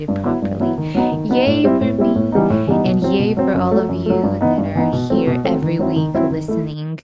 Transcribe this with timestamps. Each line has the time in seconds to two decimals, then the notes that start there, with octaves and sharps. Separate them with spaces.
0.08 G2
0.25 F#3 B3 E4
0.42 G2
0.60 F#3 B3 E4
0.78 D#3
0.95 F#3 B3 D#4
1.12 D#3
1.29 F#3 B3 D#4
1.46 A2
1.64 G3 C4 E4
1.81 A2
1.98 G3 C4 E4
2.16 A2
2.32 E3 G3 B3 D#4
2.50 A2
2.67 E3 G3 B3 D#4
2.85 B2
3.02 F#3 C4
3.19 B2
3.37 F#3 C4
3.54 F#2
3.71 F#3 A3
3.89 F#2
4.06 F#3 A3
4.23 G2
4.41 E3 B3 D#4
4.58 G2
4.75 E3 B3 D#4
4.93 B2
5.10 F#3 A3 C4
5.27 B2
5.44 F#3 A3 C4
5.62 D#3
5.79 F#3 C4 E4
5.96 D#3
6.14 F#3 C4 E4
6.31 D#3
6.48 A3 E4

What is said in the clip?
it properly. Yay for me! And yay for all of you that are here every week listening